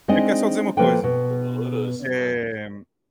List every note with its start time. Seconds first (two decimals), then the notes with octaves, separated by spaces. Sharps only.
0.08 G#3 C4 D4 D#4 D#5
0.77 F3 A#3 A4 B4 G5
1.04 B2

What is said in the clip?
Eu quero só dizer uma coisa. Foi doloroso. É,